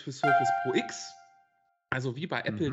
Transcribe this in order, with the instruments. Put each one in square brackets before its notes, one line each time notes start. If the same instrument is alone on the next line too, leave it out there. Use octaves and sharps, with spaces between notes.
[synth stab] F5 G5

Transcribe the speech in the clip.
für Surface Pro X also wie bei Apple mhm.